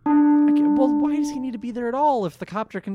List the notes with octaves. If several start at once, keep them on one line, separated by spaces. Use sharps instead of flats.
D4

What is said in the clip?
Okay, well, why does he need to be there at all if the copter can